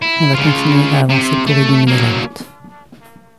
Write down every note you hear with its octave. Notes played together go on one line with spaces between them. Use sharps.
E4
C#3 F4
C3
A3
F#3 A#3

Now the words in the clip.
on va continuer à avancer pour illuminer la route.